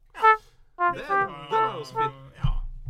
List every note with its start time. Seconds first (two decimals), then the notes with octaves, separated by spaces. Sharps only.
0.23 A4
0.80 F4
1.10 G4
1.52 A4
1.96 A4